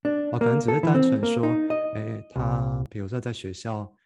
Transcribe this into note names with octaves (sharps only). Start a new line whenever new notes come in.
D4
A#3
A4
E3
C4
A#3
D#4
D#5
C2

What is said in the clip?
哦，可能只是单纯说，哎，他比如说在学校